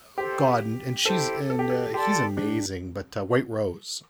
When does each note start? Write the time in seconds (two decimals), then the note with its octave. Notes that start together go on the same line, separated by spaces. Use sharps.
0.18 G4 A4 C5 G5 C6
1.05 E4 G4 A4 C5
1.50 A4
1.59 G4
1.70 A4
1.94 G4 A4 D5 A5 C6
2.37 D4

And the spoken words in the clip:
God, and, and she's, and uh, he's amazing, but uh, White Rose.